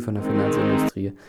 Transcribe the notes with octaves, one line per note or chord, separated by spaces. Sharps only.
D#3 G#3 C4 D#4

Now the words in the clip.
von der Finanzindustrie,